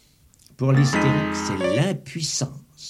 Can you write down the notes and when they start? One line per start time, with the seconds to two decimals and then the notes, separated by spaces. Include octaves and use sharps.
0.74 G#1 A#3 A6
0.93 F2 G#3 D#4 B6 D#7
1.61 C#5 D5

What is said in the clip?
Pour l'hystérique, c'est l'impuissance